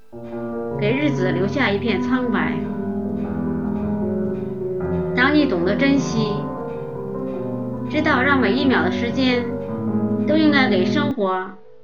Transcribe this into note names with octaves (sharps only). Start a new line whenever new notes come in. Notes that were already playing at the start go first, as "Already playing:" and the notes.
A#2
A#2
A#3
C#3
C#3
B3
G2
G2
G3
B3
G2
G#3
G2
G2
G#3
E2
E2
G3
G#2
G#2
F#3
C3
C3
F#3
F2
F2
F3
C4
E2
G3
D3
D3
C4
A#3
C3
G3
C4
B2
A3
B3
F#2
F#3
B3
G2
G3
C#4
D3
A#3
C#4
A2
G#3
B3
C3
G#3
B2
B2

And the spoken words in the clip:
给日子留下一片苍白。当你懂得珍惜，知道让每一秒的时间都应该给生活